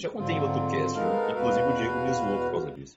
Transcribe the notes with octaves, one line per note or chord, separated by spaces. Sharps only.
G#2 D3 F#3 C4 F4
G#3 B3 D#4 A4 A#4 F5
E2 B2 F#4 B4 F5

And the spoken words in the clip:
Já contei em outro cast, inclusive o Diego me zoou por causa disso.